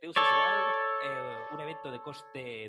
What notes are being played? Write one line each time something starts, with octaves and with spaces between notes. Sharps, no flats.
A4 C#5 D5